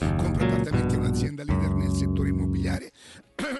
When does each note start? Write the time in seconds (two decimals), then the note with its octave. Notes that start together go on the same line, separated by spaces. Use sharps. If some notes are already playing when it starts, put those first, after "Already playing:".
0.02 F#1 D#2
0.40 C#2 A#2 F#3
0.71 A#1 G2 B2
1.49 C#2 F#2